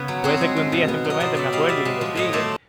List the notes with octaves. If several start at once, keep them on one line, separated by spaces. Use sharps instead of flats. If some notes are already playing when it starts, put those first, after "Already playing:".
Already playing: C#3 B3 B4 C#5
F#3
C4 F#4 G#4
G#3
F3
B2
B3
F#3
D#5
B2 C5 D5
B3 D5 E5
G3 D#5 F5
B3 D5 E5
G#3
F3
A2 C#5 D#5
A3 C5 D5